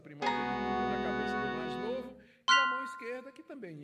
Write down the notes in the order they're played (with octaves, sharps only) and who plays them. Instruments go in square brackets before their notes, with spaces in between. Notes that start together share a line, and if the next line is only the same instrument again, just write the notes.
[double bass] C2 G#3 [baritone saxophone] B3 [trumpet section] F#4 [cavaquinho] G#4 A#5
[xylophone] C6 F6 F#6 B6 F7